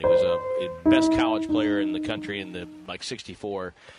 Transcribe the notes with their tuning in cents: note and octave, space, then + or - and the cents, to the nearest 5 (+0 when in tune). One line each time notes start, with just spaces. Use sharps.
C5 -25
E4 -40
D#4 -20